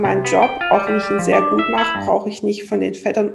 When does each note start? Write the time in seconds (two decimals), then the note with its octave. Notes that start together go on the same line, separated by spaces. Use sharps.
0.05 C3
0.25 B3
0.42 G5
0.61 F4
0.73 G3
0.87 G3
1.03 G3
1.19 F3
1.33 D4
1.59 E5
1.78 E4
1.95 G2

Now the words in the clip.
meinen Job, auch wenn ich ihn sehr gut mache, brauche ich nicht von den Vettern